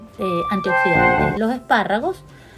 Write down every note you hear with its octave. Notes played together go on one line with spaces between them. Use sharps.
D6
C5 G5 A5 G6
A#1 F#5
D2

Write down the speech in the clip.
eh, antioxidantes. Los espárragos,